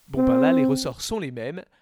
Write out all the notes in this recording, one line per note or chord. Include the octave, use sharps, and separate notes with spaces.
C4